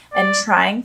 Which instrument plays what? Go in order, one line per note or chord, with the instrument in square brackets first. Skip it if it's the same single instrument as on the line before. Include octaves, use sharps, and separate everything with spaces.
[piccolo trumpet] D5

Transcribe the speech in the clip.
and trying